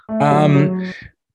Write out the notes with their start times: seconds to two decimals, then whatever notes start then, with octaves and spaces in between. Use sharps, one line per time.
0.09 A3
0.31 F#3
0.55 F#3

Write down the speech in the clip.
Um,